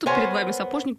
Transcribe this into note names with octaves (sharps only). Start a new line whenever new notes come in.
B3 F#4 A#4 C5 C#5 G#5